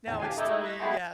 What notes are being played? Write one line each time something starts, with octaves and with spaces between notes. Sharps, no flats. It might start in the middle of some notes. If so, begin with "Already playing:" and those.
E2 A2 D#3
D4 G4 F5 G#5
A3 D#4 E4 G4 A4
A3 D#4 E4
F#6 G#6 A#6 B6
G#3 A3 B3 E4 G4 G#4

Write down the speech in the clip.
now it's three. Yeah.